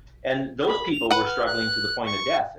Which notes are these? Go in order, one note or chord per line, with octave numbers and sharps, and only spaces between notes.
B5
F7
B4 F#5 F#6
F6
F#6
C#6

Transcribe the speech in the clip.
and those people were struggling to the point of death.